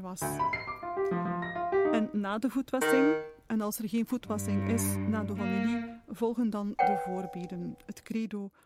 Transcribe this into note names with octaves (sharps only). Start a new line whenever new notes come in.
D2
B5
C7
D6
F4
G4
F3
F3
A#6
F4
G4
D#4
D#3
G2
A#3
B4 C#5 F#5 G5